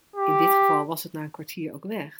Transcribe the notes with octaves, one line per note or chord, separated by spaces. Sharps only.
G4